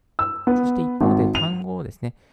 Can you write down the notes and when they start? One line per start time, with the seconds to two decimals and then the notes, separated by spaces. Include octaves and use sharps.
0.19 E6
0.47 B3
1.01 G#1
1.35 F7